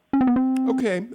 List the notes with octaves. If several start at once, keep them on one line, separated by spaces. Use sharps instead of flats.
C#4
C4
B3
C4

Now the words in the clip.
Okay.